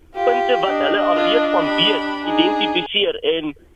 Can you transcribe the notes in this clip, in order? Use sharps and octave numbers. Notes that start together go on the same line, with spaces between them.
F4 G4
D4 D#5
F4
G4 B5
D#4 G#4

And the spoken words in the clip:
punte wat hulle alreeds van weet identifiseer en